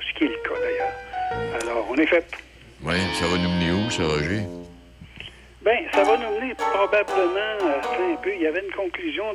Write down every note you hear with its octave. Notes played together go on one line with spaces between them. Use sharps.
A#4
B4
G5
F#5
A#4
F2 D#4 C6
D4 F#4 G#4
G5
G3 A4 A#4 C#5
E3 F#3 G4
D3
F#3 A#3 B3